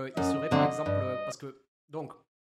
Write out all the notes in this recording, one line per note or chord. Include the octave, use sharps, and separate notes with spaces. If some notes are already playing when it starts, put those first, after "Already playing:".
F#2 D#5
D3 F#3 C4
G2